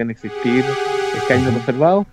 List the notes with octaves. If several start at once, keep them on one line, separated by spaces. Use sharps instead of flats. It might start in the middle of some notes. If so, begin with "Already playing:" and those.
G4 G#4 F#5